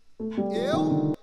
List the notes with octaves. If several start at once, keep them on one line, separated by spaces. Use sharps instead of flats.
A3
G3
F3
D#3
D3